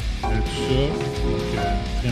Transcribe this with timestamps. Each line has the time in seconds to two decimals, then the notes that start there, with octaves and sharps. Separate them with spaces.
0.23 C#2 G5
0.57 C#3 F3
0.90 C#2
1.24 C#3 F3
1.57 C#2 F5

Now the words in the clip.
Euh, tout ça. Donc, très